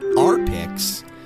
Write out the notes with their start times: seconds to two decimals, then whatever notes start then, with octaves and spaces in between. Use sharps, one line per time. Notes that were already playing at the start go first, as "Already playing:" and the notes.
0.02 G4
0.11 F4
0.20 G3